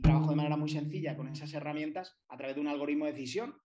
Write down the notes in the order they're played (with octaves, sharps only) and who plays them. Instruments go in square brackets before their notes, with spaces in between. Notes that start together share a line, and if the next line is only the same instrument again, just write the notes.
[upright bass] D3 D#3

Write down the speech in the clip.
trabajo de manera muy sencilla con esas herramientas a través de un algoritmo de decisión,